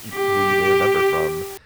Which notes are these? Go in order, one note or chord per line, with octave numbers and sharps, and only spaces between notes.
G4